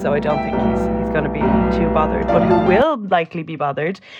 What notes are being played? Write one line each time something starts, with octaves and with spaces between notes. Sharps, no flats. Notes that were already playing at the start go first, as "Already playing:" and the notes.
Already playing: B1 A2 G3 B3
E5 G5
B1 A2 G3 B3
B1 A2 G3 B3
B1 A2 F3 D5 F5
F5 A5
G5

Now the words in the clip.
So I don't think he's he's going to be too bothered. But who will likely be bothered